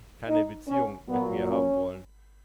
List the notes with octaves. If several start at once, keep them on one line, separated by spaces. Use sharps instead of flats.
D#4
C#4
A#2 F#3 B3
C#4